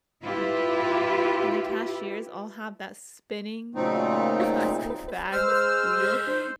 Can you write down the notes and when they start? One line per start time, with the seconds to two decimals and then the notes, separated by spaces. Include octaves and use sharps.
0.21 E4 F4 G4 B4
3.75 A#2 C#3 F#3 A3 C4 D#4
5.32 G#3 C5 E6 F6
6.27 C5